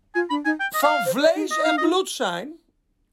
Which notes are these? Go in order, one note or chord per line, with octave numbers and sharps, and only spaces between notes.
F4 G#5
D4 B5
D#4 G#5
G5
D#5
F5
C5
D5
D#4
D#5
D#4 F5
D#5
F4